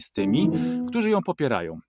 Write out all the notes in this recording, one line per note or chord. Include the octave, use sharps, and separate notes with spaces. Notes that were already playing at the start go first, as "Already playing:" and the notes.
D4
D3
D#4
E3
B3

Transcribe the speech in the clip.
z tymi, którzy ją popierają.